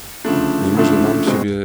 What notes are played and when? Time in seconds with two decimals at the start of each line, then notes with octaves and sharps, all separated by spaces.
0.25 D2 C#3 F3 A3 D4
0.75 D2 C#3 F3 A3 D4
1.27 B2 G#3 C4